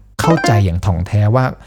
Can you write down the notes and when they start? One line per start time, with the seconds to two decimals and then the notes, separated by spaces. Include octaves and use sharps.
0.24 A4
0.30 D#5
0.37 G5
0.44 F4